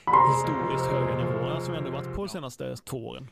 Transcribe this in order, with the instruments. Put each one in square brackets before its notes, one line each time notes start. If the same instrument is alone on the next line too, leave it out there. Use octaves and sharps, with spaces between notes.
[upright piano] B5
[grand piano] C3 [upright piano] A#5 C6
[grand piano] G#3
C#2
F3
C3
G#3
C#2
F3